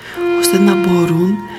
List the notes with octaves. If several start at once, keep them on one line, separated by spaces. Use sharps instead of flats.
F4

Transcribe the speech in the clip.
ώστε να μπορούν